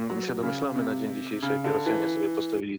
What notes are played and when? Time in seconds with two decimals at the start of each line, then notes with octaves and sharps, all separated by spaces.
0.10 F#3
0.43 C#3
0.76 C3
1.42 C#3
1.64 D3
1.86 E3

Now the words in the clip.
my się domyślamy na dzień dzisiejszy, jakie Rosjanie sobie postawili